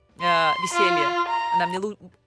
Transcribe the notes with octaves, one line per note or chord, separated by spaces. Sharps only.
C6
F4
A#5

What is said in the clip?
э, веселья, она мне